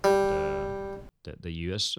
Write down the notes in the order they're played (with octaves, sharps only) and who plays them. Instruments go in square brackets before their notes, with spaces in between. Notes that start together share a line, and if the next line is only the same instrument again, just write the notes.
[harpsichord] G3